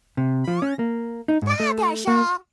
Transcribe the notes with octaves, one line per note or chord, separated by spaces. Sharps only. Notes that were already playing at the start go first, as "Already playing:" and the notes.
C3
F3
C#4
A#3
D#4
G#2
A3
A#3